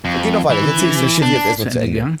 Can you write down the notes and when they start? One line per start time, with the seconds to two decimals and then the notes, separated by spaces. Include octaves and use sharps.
0.05 F2
0.50 E3
1.22 D4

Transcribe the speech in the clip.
Geht noch weiter, ich erzähle die Geschichte jetzt erstmal zu Ende gegangen?